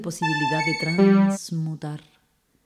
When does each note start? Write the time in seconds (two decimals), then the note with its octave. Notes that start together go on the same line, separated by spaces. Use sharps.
0.22 A5
0.58 C#7
0.98 G3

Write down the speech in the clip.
posibilidad de transmutar